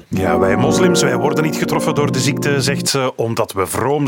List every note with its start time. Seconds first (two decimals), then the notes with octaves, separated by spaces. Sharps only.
0.12 F#3 A#3 D4 F#4
0.48 F#3 A#3 G4
0.64 A#2 F3 C4 D4 F4 A#4
1.64 D4 C5
1.96 B2 F3 G#3
2.60 F3